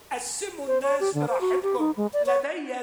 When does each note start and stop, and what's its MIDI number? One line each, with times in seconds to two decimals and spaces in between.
0.67 0.81 72
0.82 0.96 73
1.00 1.12 67
1.14 1.29 50
1.29 1.41 72
1.41 1.59 66
1.63 1.76 67
1.79 1.91 63
1.97 2.07 56
2.13 2.22 74
2.26 2.39 73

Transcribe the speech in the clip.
قسموا الناس براحتكم. لدي